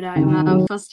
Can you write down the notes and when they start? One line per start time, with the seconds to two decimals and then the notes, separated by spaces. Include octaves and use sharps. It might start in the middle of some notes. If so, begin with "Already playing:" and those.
0.16 D#3
0.47 F#3